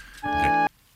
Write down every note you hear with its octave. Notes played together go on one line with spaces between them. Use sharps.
E3 A3 D4 G#5